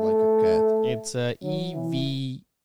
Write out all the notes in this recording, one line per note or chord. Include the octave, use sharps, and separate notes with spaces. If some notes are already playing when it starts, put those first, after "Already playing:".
Already playing: A3
F#3
E3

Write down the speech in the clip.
like a cat. It's uh, E V